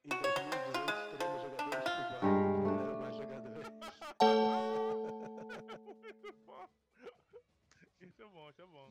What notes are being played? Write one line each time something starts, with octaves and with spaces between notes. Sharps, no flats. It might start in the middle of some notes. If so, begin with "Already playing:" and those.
F#4
C#5
F#3
C4
F4
G#3
F3
D4
C3
F4
G2 G3 G#3 A#4
A3 D4
A3 A4 C#5 F#5 A5